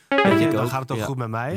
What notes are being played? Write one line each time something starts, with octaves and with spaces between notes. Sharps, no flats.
C#4
G#4
G3
E4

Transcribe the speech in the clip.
ben je, ik dan ook. gaat het ook Ja. goed met mij.